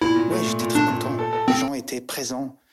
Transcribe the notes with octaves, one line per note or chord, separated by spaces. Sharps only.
A#2 E4
A#2
A3
A#2
A#2
A#2 D4
A#2
A#2
A4
A4
C4 A4